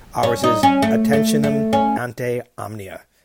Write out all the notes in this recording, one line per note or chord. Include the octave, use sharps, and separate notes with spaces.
C#4
D#4
C#4
A3
A3
A3
C#4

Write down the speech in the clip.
Ours is Attentionem ante omnia,